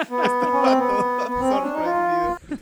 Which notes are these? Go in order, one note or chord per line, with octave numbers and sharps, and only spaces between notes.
B3
C#4
C4
B3
B3
C4
C#4
D4
D#4
F4